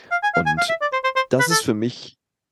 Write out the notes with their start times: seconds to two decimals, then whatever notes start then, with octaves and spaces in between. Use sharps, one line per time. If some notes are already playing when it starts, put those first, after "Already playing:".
0.11 F5
0.23 G#5
0.34 F5
0.46 G#5
0.58 F5
0.69 E5
0.81 D5
0.93 C5
1.04 C5
1.16 C5
1.39 B4
1.51 A4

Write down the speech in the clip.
Und das ist für mich